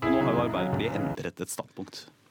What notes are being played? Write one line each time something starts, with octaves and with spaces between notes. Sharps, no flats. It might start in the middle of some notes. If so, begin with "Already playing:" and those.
C2 E4 G#4
C3 D#3 F#3
C#2
C#3 F#3
C#2
C#3 E3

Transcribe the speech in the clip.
Og nå har jo Arbeiderpartiet endret et standpunkt.